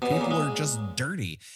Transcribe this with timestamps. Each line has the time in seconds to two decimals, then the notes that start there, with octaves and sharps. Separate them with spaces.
0.02 B2
0.12 C#3
0.21 A#2
0.31 G#3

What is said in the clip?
People are just dirty.